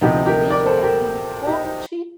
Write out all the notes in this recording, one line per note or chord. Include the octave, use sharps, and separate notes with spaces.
D2 C3 F3 D#4 G4
G4 A#4
A#4 D5
A4 C5
G4 A#4
D#4 G4
D#4